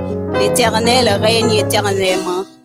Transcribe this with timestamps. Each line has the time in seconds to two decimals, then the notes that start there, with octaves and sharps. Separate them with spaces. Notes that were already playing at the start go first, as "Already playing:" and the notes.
Already playing: F#2
0.09 G#3
0.28 D#4
0.46 F3
0.65 F#2
0.85 A#3
1.02 G#2
1.22 F3
1.41 G#2
1.58 C#4
1.77 G#2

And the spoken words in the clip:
L'Éternel règne éternellement.